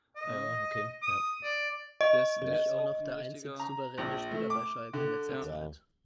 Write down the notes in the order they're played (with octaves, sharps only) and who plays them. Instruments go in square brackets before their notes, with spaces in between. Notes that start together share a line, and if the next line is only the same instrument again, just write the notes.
[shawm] D#5
D#6
D5
[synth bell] D#5
[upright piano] A#5
A#1
A3
D6
D3